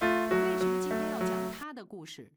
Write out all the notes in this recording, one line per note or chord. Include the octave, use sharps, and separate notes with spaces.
A3 F4
F#3 F#4
F#3
A3
F#3